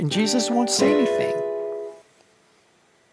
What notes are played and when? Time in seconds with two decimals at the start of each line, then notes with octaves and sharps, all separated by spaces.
0.11 D4 G4
0.79 F4 F#4 G#4 B4 D5 E5